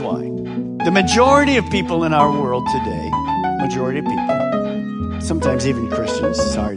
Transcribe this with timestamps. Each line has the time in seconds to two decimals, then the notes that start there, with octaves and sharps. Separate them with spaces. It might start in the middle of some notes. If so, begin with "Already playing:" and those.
Already playing: A3
0.11 B2
0.33 F#3
0.57 B3
0.80 A3 G#5
0.95 F#5
1.02 E2
1.11 G#5
1.26 D#3 A5
1.49 D#3
1.73 B3
1.96 E3
2.19 G#3 B5
2.42 G#3
2.66 D#2 A5
2.90 D#3
3.12 C#4 B5
3.28 A5
3.36 F#3
3.44 F#5
3.59 F#3 G#5
3.82 B3
4.06 B3 A5
4.17 G#5
4.29 C#3 E5
4.40 E5
4.52 G#3 D#5
4.75 G#3
4.99 E2
5.22 E2
5.42 B4
5.45 G#3 C#5
5.68 B3
5.92 A3 D#5
6.08 B4
6.15 D#2
6.23 C#5
6.39 C#2 C#5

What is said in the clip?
why. The majority of people in our world today, majority of people, sometimes even Christians, sorry